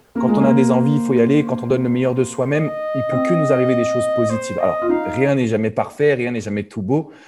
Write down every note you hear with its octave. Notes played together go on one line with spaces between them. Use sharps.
A#3 A#4
G#3
A#3 C5
C5
D#5
C4
C5
D#5
F4
D#4 F5